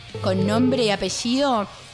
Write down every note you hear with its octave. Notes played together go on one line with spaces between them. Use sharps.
G#2 A4
D#3 A4
C5
A4
F#3 G#4